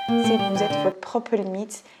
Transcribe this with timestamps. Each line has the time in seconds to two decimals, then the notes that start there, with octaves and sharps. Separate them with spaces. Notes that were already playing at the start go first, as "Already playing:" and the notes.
Already playing: G5
0.08 A#3
0.24 A3
0.39 G3
0.54 E3 G5
0.70 D3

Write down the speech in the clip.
c'est que vous êtes votre propre limite.